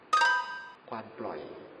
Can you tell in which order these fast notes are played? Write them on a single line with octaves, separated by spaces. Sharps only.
D#6 G6 A#5 B5